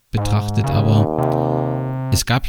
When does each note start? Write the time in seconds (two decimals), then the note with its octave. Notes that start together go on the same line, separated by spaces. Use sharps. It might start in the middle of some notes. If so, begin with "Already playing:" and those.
0.17 G#2
0.64 D#2 C#3
1.18 C3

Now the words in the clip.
betrachtet. Aber es gab